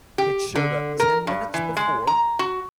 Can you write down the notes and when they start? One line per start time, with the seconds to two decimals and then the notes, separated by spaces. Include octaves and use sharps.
0.18 G4
0.56 D3
1.00 A#4
1.27 G2
1.54 E3
1.77 G#3
2.07 A#5
2.39 F#4